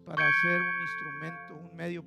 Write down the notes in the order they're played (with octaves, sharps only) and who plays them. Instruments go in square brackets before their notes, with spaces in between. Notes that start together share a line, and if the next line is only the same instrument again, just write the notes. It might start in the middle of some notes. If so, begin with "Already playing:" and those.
[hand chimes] C#6 G6 G#6 C#7 D7